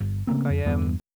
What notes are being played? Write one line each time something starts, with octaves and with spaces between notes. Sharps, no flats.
G1
C#3 A3 A#3 C4
F2
E2 G2 E3 B3